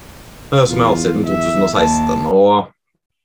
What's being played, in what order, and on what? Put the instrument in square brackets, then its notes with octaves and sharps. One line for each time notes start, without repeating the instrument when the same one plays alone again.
[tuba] E2 [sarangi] F4
[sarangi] E5
[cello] D#2 [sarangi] A5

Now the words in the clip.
eh, som jeg har hatt siden 2016. Og,